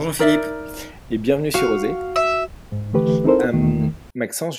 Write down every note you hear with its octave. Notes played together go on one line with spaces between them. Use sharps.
D#4 A#4 D5 E5
F#4 F5
E5
G#2
D3 E3 A3 G4 B4
C4 D#4 E4 A4 A#4 C5
E2 D#3 A3